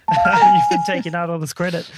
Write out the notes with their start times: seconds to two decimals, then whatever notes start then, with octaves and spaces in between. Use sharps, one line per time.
0.08 A5
0.17 F5
0.25 F6
0.33 A#5
0.42 G#5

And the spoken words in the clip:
You've been taking out all this credit.